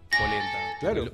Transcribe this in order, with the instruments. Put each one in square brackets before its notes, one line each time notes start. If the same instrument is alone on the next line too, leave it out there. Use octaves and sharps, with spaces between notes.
[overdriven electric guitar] F#4 D5 [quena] G#5 [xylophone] A#6
[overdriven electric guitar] A4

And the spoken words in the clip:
polenta, porque, Claro.